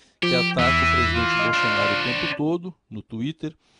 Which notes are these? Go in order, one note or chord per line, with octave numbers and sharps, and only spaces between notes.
F3 G4
E2 E3 E5
F4
D#5
D4 C5
D5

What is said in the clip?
que ataca o presidente Bolsonaro o tempo todo no Twitter